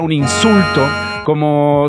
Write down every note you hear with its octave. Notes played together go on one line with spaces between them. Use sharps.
F#1 G#3 F4 G#4 D#5 F#5 F6